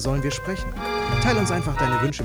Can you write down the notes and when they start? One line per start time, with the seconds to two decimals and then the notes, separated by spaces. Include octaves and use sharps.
0.16 C#3 C5
0.76 F#3 A#3 G#4 D6
1.06 G#2 B2
1.76 D#4 B4 A#5 E6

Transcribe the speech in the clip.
sollen wir sprechen? Teil uns einfach deine Wünsche